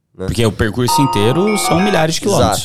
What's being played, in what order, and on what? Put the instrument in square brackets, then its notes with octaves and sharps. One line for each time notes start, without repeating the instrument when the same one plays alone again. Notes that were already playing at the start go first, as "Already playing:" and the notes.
[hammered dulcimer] F3 B4 [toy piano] A#5 B5 [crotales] D#6
[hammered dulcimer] D#3 F3
[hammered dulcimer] A2 A4 [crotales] C#7 D7
[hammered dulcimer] F#3 B4 [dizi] F#5 [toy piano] D6
[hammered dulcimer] E5 A#5 [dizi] F#5 [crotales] G6 G#6 D#7